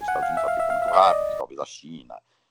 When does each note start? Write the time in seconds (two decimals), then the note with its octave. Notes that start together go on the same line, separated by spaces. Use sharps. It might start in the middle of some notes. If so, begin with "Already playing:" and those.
Already playing: G#5
0.08 F#5
0.23 F5
0.37 E5
0.48 F5
0.60 E5
0.70 F5
0.82 E5
0.88 F5
0.93 E5
1.02 D5
1.07 D#5